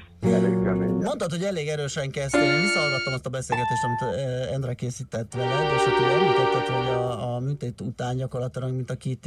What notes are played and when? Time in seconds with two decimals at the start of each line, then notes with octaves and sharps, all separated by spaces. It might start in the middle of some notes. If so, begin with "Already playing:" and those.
0.23 A#2 F#3 A#3
2.34 D4 F4 F6 C#7
3.52 A5
5.34 D4 F#4 G4 A#4 G5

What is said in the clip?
elég kemény. Mondtad, hogy elég erősen kezdtél. Én visszahallgattam azt a beszélgetést, amit Endre készített veled, és ott ugye említetted, hogy a, a műtét után gyakorlatilag, mint akit